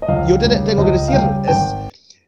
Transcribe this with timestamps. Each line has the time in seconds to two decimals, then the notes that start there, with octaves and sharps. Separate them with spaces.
0.02 D#5
0.09 C#2 F5
0.44 C#3 G3
0.78 C#2 D#5
1.08 F5
1.13 C#3 G3 G5
1.48 G#1 G5